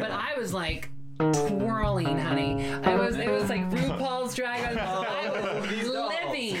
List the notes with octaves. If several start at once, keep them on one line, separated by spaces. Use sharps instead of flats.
C#3
D#3
D3
C#3
C3
C3
C#3
C3
C#3
F#3
G3
G3
G#3
G3
F#3
F3
E3
F3
F3
E3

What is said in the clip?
But I was like. Twirling, honey. I was it was like RuPaul's drag. I was, I was living.